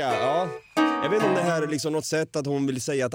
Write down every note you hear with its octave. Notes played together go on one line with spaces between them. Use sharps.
F#4 A4 B4 D#5
A#3 B3 C#4 D#4
C#3 G#3 C4 D#4 E4 C5
E3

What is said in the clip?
Ja. Jag vet inte om det här är liksom något sätt att hon vill säga att